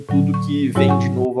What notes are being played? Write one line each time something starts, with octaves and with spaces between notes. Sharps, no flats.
A2 D3 F#3
C#6
G#2 F#3 E4 F#4 C#5 G#5
F#5 G#5 C#6